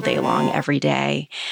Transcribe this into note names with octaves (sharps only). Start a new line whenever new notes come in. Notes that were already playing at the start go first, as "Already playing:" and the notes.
A3
G2
C3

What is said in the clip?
day long every day